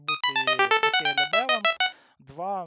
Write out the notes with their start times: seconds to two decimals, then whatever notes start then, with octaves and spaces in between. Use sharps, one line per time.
0.08 D#6
0.24 B5
0.36 A5
0.47 D#5
0.59 G4
0.71 A4
0.82 A4
0.94 F#5
1.05 G5
1.18 F#5
1.33 E5
1.49 D#5
1.65 E5
1.80 F#5